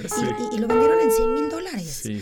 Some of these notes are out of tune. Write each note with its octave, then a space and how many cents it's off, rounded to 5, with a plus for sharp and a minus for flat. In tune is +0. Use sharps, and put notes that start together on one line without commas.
G#4 +30
A4 +30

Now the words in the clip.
y, lo vendieron en 100 mil dólares.